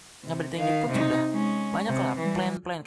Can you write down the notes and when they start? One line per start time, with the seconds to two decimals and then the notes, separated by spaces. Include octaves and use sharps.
0.24 C3
0.57 D#3 F5
0.88 C3 D#4
1.31 G#3 C#4
1.88 C3
2.18 E3 G3